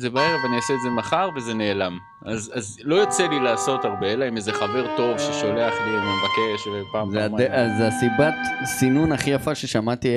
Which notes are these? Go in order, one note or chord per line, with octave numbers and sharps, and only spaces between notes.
A#5 C#6 G6 B6
B3 G4
G#4
D#4
D3
A#4
C6
B3 G5